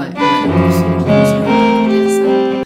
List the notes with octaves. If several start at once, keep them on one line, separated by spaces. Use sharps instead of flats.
D4 B4
F#2 E3 F3
C#3 G#3 C#4
A3 C4 A#4
G4
G3 C4